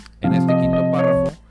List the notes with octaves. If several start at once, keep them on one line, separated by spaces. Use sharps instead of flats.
C3 F3 F5
D#5
D#5
C#5